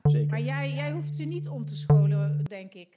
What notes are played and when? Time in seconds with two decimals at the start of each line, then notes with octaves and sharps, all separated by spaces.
0.05 D3
1.90 D3